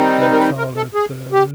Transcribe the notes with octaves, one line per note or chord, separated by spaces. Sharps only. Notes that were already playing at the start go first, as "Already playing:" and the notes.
Already playing: D#3 G3 C4 D#4
B4
A#4
B4
A#4
A4
G#4
G4